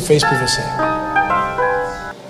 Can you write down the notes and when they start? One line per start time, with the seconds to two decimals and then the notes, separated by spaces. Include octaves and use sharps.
0.22 A4 F5 G#5 A5
0.79 D#4 D#6
1.16 G5
1.30 C5 E5 F5
1.58 B4 G#5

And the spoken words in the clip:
fez por você.